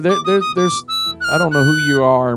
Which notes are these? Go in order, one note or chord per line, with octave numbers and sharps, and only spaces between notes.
D6
D#6
D#6
D6
E6
F#6
F6
F#6